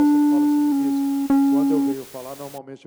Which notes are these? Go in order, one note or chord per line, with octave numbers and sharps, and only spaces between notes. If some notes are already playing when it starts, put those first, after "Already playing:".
Already playing: D4
C#4
C#4